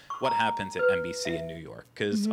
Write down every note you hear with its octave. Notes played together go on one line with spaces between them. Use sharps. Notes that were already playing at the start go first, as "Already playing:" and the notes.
C#6
A#5
B4
E5